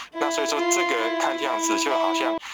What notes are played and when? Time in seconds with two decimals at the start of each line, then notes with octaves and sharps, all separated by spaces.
0.14 E4
0.56 F4
1.00 E4
1.43 E4
1.87 E4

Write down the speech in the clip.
那所以说这个看这样子就好像